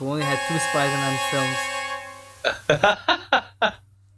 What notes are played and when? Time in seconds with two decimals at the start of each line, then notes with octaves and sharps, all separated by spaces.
0.22 C4 C#5 G#5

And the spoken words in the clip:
who only had two Spider-Man films.